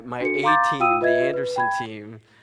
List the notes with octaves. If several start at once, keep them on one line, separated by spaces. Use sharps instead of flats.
D4 F#4 A4 C#7
F5 A#5 C6 D6 G6 A6
F4 F5 G5 D#6 E6 D#7
F4 B4 D#5 E5 G#6
B4
G5 B5 G#6